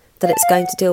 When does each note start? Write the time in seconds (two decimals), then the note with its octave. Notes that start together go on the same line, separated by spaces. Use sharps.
0.23 F5
0.33 A5
0.43 F5
0.52 F#5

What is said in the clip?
that it's going to deal